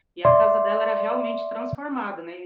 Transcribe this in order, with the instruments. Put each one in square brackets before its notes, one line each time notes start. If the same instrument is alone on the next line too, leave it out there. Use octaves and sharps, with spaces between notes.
[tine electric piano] D5 E5 C6